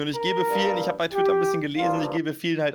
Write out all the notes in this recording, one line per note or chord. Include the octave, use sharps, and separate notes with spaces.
A#4
G2 G3 A#3
G4
G2 F3 A#3 F4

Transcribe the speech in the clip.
Und ich gebe vielen, ich habe bei Twitter ein bisschen gelesen, ich gebe vielen halt